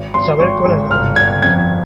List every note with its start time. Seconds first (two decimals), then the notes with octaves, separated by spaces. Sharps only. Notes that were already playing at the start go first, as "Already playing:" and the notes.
Already playing: G#1
0.14 G#1 C6
0.40 G#1 C#6
0.65 G#2
0.91 G1 F6
1.16 G1 G#6
1.42 F2 G#6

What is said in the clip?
saber cuál es la voluntad general.